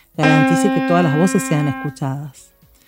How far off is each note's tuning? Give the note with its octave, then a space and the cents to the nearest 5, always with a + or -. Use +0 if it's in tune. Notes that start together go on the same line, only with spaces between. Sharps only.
C4 +15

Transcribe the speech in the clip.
garantice que todas las voces sean escuchadas